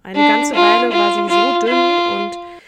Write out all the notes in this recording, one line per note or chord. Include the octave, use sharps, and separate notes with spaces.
D4
F4
F4
F4
F4